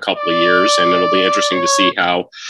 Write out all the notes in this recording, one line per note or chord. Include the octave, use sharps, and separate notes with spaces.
D5
C#5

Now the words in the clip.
couple of years, and it'll be interesting to see how